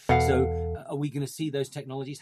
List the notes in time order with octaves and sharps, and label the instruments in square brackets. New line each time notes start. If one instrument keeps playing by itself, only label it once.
[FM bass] E2 [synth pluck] B2 [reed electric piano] A4 [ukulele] F5 F#5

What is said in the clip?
So, uh, are we going to see those technologies?